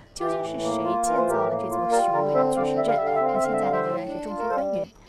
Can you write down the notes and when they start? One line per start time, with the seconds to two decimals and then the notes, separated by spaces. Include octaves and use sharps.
0.20 E3 G4
0.41 A2
0.63 A#3
0.84 F4
1.06 E3 A#4
1.18 C5
1.27 A2 G4 A#4
1.49 A#3
1.71 F4
1.92 G3 A#4 D5
2.13 D3 A#4 D5
2.35 C4 C5 E5
2.56 D3 D5 F5
2.77 G3 E5
2.88 F5
2.97 D3 E5
3.06 F5
3.15 E5
3.20 C4
3.25 F5
3.35 E5
3.42 D3 F5
3.53 E5
3.62 G3 F5
3.72 C5 E5
3.85 A2
4.07 D4
4.28 F4
4.39 A#4
4.50 G3 A4 C5